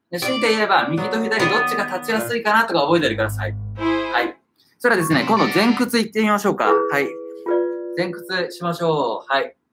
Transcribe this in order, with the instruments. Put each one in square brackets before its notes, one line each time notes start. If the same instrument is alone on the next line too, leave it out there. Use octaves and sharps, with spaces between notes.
[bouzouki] D5
[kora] F#3 B3
[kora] D#3 D5 [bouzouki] B3
[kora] A#2 F4
[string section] G#1
E4 G#4 C5
[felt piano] C#6
[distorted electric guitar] C3 [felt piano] F#3
[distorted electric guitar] D5 F#5
[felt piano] D6
[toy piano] E4 G#4 B4
F4 B4 D5